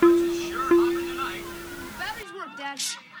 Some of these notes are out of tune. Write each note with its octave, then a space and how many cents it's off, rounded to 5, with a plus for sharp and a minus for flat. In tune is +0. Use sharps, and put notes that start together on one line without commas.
F4 -35
F4 -30